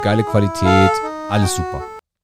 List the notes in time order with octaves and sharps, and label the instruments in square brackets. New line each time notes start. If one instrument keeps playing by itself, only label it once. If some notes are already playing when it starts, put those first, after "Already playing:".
Already playing: [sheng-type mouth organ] G#4
E4
A4 F5
D#4
G#5
F#4 G5
A4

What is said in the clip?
geile Qualität, alles super.